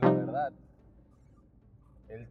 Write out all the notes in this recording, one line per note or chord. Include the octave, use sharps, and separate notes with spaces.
C3 F3 G3 D#4